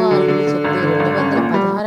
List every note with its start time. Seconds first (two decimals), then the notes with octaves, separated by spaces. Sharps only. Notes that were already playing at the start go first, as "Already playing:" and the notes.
Already playing: F#3
0.11 D3
0.28 D3
0.47 D3
0.64 G#1
0.82 D3
1.00 G#1
1.18 C#4
1.36 A#2
1.54 G3